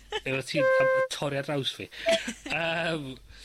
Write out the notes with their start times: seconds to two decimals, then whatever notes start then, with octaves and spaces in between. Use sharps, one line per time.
0.56 D5
0.60 C5
2.06 E5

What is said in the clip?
efo ti'n am torri ar draws fi, um,